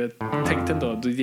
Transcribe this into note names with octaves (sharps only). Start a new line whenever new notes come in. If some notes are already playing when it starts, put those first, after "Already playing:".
A2
D3
F2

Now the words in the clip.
jag tänkte ändå, det